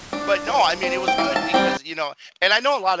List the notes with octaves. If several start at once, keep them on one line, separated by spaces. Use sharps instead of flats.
D4
F3
C4
G5
E3 F5
A5
G3 C4 G5